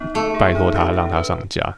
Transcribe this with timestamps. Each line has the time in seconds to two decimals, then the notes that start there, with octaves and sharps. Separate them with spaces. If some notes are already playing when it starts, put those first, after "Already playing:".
Already playing: B3 D#4
0.14 A3 B3
0.35 G#4
0.55 D#4
0.76 G4
0.96 D4
1.16 B4